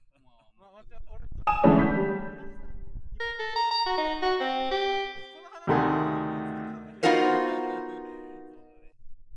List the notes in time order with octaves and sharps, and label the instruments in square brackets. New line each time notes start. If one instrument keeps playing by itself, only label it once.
[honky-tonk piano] G#5 D#6 E7
D3 E3 G#3 A3 C#4 D4
G6 B6
G3
[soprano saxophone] A#4
A4
A#5
A#5
F#4
D#4
F#4
C4
G4
[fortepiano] D2 C3 D#3 A3 F#5 G#5
[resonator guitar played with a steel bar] B3 D#4 F4 F#4 A#4 C5